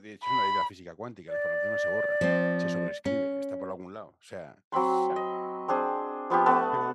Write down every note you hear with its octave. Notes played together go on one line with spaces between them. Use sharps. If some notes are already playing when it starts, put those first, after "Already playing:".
B5
D5
F3 C4
C#4
F#3 C4 B5 C6
D#5
C4 D4 G#4 C5
F3 B3 F4 G4
A3 B3 F#5 A5